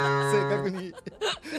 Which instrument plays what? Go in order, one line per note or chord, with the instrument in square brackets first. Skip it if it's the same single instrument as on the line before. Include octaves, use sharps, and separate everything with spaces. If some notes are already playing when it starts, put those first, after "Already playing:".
Already playing: [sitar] C#3